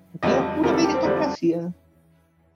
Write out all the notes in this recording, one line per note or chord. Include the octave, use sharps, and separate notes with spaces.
F2 D3 G3 D#5
F2 D3 G3 A#4
A4
G4
C4
F2 D3 G3 D4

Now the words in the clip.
Então era pura meritocracia, né?